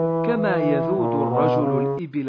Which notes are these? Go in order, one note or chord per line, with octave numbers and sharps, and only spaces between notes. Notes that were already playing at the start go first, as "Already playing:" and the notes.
Already playing: E3
E3
A#2
B2
C#3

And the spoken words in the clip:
كما يذود الرجل الإبل